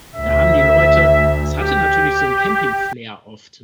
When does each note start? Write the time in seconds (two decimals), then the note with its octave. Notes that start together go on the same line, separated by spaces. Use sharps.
0.16 D2 E5
1.57 G4